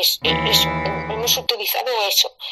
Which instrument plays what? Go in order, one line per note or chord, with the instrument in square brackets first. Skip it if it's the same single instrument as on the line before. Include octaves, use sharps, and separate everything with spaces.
[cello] D#2 E3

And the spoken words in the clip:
eh, eso, hemos utilizado eso.